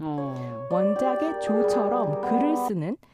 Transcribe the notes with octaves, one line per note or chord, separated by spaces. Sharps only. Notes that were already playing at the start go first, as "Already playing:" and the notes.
C#5
D5
G4
A#4
G#4
G3
A#4
B3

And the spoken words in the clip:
어. 원작의 조처럼 글을 쓰는